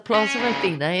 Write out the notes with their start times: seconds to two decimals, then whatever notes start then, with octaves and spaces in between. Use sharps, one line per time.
0.14 C#4
0.38 D2 C#3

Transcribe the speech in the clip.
Plaza Athénée